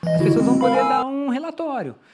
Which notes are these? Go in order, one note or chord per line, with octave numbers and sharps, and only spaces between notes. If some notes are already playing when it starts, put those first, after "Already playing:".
E3 D#5
D3 E4 F#4
G#3 C4
A#4 F5 B5
G#5 E6